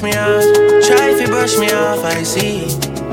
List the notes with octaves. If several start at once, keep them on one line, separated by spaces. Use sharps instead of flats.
G#4
A4
B4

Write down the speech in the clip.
me off, try if you brush me off, I see.